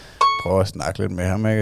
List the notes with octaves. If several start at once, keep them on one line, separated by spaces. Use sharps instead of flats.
C#6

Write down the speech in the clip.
prøve at snakke lidt med ham, ikke?